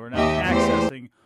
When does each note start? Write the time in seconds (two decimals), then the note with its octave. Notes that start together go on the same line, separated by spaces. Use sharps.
0.14 D#2 G4 D#5 E5
0.48 E2 E3 A3 A#3 G4 C5